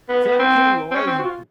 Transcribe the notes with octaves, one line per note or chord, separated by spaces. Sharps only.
B3
B3
C4
C4
C#4
C4
F#4
F4